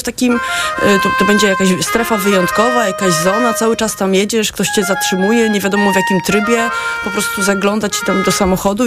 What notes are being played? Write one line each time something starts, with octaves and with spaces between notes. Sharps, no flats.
A#4
C5
F5
D#5
C5
G#4
F4
G#4
A#4
D#5
C5
D#5
C5
D#5
C5
D#5
G#5
F5
G#5
G#5
A#5
F5
D#5
C5
A#4
G#4
A#4
G#4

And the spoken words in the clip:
w takim, e, to, to będzie jakaś strefa wyjątkowa, jakaś zona, cały czas tam jedziesz, ktoś cię zatrzymuje, nie wiadomo w jakim trybie, po prostu zagląda ci tam do samochodu